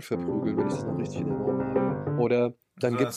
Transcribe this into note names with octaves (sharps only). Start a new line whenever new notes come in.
F2
C3 G3 D4 G4
F2
C3 G3 D4 G4
G1
F2 D3
G1
F2 D3
C2
C3 G3 C4
C2
C3 G3 C4
G1
D3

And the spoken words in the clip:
verprügeln, wenn ich das noch richtig in Erinnerung habe. Oder dann also, gibt's.